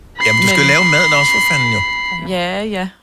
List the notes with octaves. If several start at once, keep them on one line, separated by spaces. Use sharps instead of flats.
B5 C7